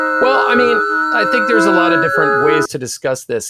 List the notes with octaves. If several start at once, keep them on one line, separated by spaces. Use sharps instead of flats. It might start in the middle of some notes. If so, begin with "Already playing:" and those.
Already playing: D#4 C5 E6 F#6
G#4
D#4
D#4
C5
E4
C#5
G#4
E4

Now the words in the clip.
Well, I mean, I think there's a lot of different ways to discuss this.